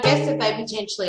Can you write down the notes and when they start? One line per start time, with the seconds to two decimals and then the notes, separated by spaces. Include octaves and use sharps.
0.03 D3 D#4 G#4 A4 A5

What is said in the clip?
guess that they potentially